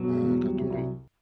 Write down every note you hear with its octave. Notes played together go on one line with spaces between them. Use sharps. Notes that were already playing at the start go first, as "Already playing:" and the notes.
Already playing: B2 F#3
G#3
E2
G3
C2
C2